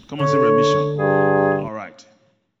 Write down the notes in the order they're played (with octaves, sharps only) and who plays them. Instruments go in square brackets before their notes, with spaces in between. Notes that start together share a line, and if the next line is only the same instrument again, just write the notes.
[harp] D3 [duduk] C#5
[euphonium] G2 [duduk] G#4